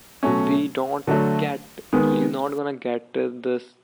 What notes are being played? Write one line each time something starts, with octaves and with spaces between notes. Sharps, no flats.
B2 F#3 A3 C#4
D3 F#3 A3
D#3 G#3 B3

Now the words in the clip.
we don't get you're not gonna get uh, this